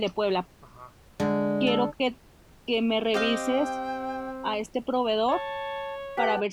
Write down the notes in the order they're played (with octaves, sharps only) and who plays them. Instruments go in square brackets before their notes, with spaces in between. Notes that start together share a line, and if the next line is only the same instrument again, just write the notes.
[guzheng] D3 [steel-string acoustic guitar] G#3
[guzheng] A4
[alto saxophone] C4 [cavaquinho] G4 D#5 F5 [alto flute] G5
[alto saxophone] C#5 [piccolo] A5
[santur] G4 F#5 A5 [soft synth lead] B4 [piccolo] B6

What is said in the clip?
de Puebla. Quiero que, que me revises a este proveedor para ver